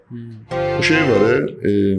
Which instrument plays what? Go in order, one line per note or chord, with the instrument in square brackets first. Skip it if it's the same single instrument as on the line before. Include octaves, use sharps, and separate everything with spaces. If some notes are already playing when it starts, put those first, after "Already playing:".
[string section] G1 F4 A4 [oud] F3 [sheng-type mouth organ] G4
[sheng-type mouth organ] C4 C6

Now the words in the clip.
Hmm. O şey var, e, e,